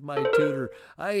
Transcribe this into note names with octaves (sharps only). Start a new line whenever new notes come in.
A4
C5
A#4
C5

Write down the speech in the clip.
my tutor. I